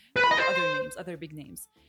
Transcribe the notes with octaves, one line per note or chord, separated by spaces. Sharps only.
B4
B5
D#5
C5